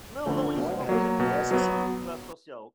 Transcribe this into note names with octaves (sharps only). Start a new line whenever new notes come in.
D3 F3 A3 C#4
B2
F#3 A#3
B2
F#3 B3